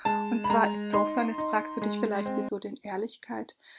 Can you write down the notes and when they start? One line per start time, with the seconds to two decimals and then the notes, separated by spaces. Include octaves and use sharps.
0.05 G#3 A5
0.44 B5
0.50 G#3 A#5
0.93 D#4 C6
1.38 D#4
1.82 G#3
2.26 C4